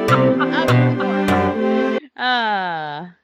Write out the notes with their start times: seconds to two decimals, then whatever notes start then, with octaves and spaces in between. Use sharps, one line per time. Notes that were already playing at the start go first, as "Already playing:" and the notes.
Already playing: G3 B3 E4 A4 D5
0.08 C3
0.37 E3 B3 D4 G4 C5
0.68 B2
0.98 G3 D4 G4 C5
1.28 F#2
1.57 A3 C4 G4 C5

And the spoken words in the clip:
of course. Uh,